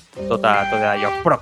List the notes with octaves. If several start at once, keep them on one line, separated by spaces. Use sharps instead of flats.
G3 C5
G5 C7
G4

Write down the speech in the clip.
tot a, tot a lloc. Però